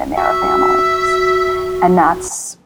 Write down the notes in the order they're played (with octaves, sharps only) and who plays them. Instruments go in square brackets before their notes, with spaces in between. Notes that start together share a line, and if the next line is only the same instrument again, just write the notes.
[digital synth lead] F#4 [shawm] E5